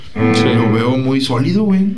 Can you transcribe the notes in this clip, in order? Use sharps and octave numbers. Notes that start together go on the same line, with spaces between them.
A2 B3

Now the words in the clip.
Sí. Lo veo muy sólido, güey.